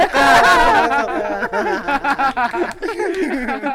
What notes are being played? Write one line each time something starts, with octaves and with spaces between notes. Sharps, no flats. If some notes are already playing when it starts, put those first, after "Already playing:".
A#4 C5 F5 A5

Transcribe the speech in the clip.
Masuk.